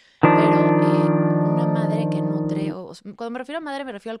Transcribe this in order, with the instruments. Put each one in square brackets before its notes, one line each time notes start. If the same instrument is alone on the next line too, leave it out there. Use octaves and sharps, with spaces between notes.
[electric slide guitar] D#3 F3 D4